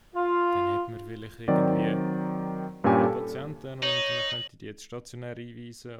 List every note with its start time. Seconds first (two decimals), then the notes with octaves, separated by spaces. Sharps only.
0.14 F4
1.48 D#3 F#3 C4 D5
2.84 G2 A#2 C#4 G4 G#5 D6
3.04 A4
3.83 D#4 C#5 F#7